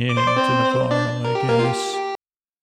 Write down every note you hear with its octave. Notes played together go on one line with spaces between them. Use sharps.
D6
C5 C6
D5 D6
C4 C5
D4 D5
A#4
G4
A#3 A#4
F4
G4
G4